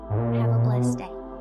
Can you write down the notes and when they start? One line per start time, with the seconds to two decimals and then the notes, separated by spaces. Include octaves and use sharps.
0.10 G#2
0.18 A#2
0.65 B2